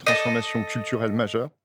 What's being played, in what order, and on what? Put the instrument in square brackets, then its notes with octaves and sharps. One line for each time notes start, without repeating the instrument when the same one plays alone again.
[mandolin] A4 D#5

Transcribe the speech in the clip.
transformation culturelle majeure.